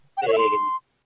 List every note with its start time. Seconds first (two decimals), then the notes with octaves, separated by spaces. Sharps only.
0.17 G5
0.22 F#5
0.28 C#5
0.33 E5
0.38 C6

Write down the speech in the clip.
eh,